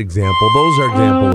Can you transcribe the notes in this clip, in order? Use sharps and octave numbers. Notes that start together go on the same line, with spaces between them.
C6
C4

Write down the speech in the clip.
example. Those are example